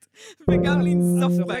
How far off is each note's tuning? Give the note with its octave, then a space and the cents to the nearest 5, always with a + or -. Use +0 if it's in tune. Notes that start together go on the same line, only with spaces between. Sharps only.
F3 +15